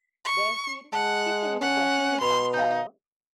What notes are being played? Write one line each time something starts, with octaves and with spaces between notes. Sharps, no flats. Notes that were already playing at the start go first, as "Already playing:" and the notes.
C#6
G#3 F#5 A5
C#4 F#5
B2 B4 B5 C6 F7
D#4 F5 G6